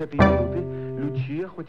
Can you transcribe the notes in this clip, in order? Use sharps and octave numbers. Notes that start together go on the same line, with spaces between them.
E2 C3 G3 D5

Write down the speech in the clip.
этой минуты Лючия, хоть